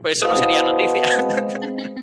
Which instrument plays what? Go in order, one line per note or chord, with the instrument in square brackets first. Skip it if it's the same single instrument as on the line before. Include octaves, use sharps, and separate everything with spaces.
[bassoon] B2 [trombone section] E4 C5 [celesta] F5 D#6
[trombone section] G#3 C4